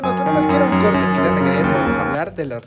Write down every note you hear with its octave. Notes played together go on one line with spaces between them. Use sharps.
F#2 G#5
D#3
F#2
F#2
F#2
F#2
C#3
D#2
D#2